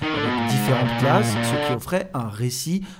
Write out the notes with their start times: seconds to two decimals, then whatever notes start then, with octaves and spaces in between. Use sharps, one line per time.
0.02 D#3
0.14 D3
0.25 B2
0.38 A#2
0.50 G#2
0.67 A#2
0.84 A#2
1.01 B2
1.18 A#2
1.30 G#2
1.35 A#2
1.53 D3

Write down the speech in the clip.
avec différentes classes, ce qui offrait un récit